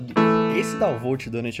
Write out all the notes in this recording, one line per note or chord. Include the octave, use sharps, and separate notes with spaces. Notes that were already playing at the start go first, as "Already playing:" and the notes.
E3 A3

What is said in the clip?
do, esse downvote durante